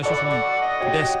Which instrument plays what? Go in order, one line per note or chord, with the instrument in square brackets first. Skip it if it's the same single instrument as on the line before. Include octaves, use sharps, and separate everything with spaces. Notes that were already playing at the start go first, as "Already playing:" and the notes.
[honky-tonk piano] A4 D5 B5 [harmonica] F#5 C#6
[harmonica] D#5
[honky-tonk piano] F#4 G4 C#5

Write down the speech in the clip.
eso es un desk